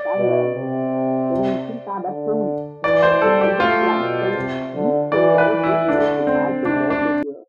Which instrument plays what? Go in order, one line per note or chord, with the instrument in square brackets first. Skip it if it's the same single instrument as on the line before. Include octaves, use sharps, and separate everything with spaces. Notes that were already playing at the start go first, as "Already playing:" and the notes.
Already playing: [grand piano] D5
[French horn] B2
C3
D3
[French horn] E3 [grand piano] D5
[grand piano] C5
[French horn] G3 [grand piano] A4
[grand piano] G4
[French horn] A3 [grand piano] F4
[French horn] B2
C3
D3
[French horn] E3 [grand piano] D5
[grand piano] B4
[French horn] E3
[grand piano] E4
[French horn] D3 [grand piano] D4
[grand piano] C4
[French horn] C3 [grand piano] D4
[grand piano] D4